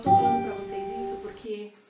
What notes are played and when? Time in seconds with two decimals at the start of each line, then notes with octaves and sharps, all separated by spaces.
0.06 G4